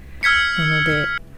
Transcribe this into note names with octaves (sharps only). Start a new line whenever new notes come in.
E6 F6 G#6 B6 C#7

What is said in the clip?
なので